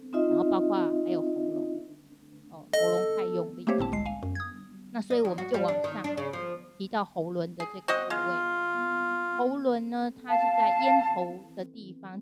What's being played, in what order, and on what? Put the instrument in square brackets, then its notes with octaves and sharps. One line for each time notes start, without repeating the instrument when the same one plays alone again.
[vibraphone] C4 D#4 F4 D#5 E5
[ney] A4 [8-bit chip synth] D#5
[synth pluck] A3 A#3 C4 G4 C5 C#5
G1 A2 C4 A5
G1 C2 G#3 C7
F5 G#5
F#2
D#6 G#6
[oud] D#5
D#2
F#4
G3
D4
D#3
D4
C#3
F3
[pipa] G#4
[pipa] C4 F#4 D#5 [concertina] F#5
[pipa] G#3 [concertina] F4
[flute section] F5 A5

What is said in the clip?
然后包括还有喉咙，哦，喉咙太用力，那所以我们就往上提到喉轮的这个部位。喉轮呢，它是在咽喉的地方。